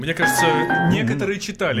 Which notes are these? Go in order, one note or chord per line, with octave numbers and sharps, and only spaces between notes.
C3 G#5 G#6
F3 A#5 A#6
C3
C4 G5 G6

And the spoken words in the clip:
мне кажется, некоторые ну, читали.